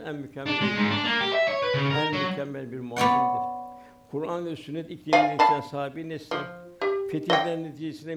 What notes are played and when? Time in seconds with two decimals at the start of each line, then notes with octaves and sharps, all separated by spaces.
0.46 D4
0.61 G#3
0.76 G#2
0.90 D4
1.04 A#3
1.21 G4
1.33 E5
1.48 C#5
1.62 B4
1.74 C#3
1.90 A#4
2.13 F#3
2.96 B3 C#5 D5 F#5
5.13 D5 F5 G#5
5.39 F5 A5 B5
6.31 F3
6.81 G4
7.30 D#5 G5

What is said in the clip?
en mükemmel eğitimcidir. En mükemmel bir muallimdir. Kur'an ve sünnet ikliminde yetişen sahibi nesli fetihler neticesinde